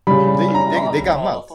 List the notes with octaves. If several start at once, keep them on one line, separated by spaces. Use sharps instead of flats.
C#3 G3 B5
A#5